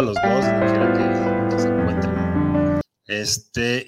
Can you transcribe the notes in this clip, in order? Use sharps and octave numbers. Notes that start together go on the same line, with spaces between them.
F5
G3 G5
A2 E5
A2 C5
B3 F4
B3 G4
G3
B4
A2
B4
B3
F2
G3
F2
D3
D4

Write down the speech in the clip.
a los dos, donde quiera que, se encuentren. Este,